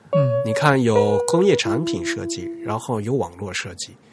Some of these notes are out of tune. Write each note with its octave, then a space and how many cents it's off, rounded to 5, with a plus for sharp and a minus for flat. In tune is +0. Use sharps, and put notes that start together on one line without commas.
C#5 +20
B4 -40
E4 +35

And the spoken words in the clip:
嗯，你看有工业产品设计，然后有网络设计，